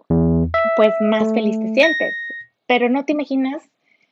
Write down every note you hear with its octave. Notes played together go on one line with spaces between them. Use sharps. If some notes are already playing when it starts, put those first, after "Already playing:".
E2
E5
A3
A#6